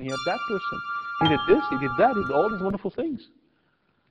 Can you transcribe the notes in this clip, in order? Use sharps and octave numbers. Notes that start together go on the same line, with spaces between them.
D6 F6
G#5 G7